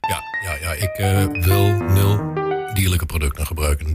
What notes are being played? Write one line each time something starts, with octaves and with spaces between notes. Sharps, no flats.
A5
A#6
D7
D#5
F#5
D3
D#7
F4
E2
D#3
G4
F#5